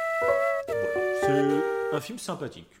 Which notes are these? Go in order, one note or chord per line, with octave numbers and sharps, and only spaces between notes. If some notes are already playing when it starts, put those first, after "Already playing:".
Already playing: E5
B4
C#5
A#4 D5 E5
F#4
G4
A#4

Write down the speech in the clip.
Voilà, c'est un film sympathique.